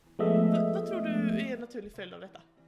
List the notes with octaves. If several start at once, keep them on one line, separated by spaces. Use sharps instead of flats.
F3 G#3 A3 B3 D#5 E5